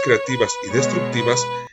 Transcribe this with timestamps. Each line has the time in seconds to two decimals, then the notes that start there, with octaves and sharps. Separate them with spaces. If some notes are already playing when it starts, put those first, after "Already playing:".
Already playing: C#5
0.29 B4
0.70 B2 G#3 C#5
1.12 B4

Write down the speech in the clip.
creativas y destructivas